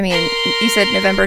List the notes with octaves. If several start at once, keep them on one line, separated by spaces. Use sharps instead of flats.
A#4 C6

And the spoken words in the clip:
mean, you said November